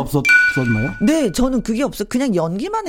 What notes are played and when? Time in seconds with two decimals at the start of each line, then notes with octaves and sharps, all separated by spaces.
0.25 F#6 D7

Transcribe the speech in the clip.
없었었나요? 네, 저는 그게 없어. 그냥 연기만